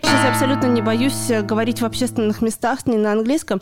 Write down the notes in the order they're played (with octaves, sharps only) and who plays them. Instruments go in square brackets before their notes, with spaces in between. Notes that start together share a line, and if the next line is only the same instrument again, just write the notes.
[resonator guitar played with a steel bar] A2 D#4